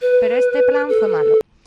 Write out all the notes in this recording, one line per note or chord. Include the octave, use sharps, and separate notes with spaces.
B4
A4